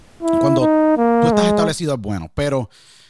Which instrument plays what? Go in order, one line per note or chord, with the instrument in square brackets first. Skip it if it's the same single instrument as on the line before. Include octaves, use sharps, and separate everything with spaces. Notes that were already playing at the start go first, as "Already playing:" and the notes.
[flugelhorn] E4
D#4
A#3
G#3